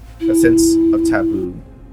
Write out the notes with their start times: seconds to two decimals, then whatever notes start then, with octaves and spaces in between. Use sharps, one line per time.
0.20 E4